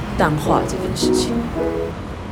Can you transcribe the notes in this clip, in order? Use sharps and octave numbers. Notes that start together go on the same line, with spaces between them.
D#3
F#3 C#4 E4 A#4
F#3
B3 D#4 F#4
A#3
E4 G#4 B4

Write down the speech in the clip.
淡化这件事情。